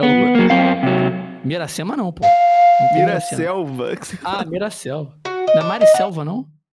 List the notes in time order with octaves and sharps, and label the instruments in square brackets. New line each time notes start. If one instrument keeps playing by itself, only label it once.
[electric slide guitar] B3
F#3 A#3
F#2 C4 F5
C3 F#3
[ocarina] F5
[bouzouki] F#4
D#5
D4
D#5
F#5